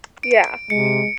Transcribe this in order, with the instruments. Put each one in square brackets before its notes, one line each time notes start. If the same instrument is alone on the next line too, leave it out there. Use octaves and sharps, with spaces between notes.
[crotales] D7
[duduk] C3 [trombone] G#3 [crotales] C#7